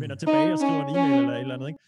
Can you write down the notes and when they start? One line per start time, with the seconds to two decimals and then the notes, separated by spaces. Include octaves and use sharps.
0.27 D#4
0.61 C#4
0.94 C#4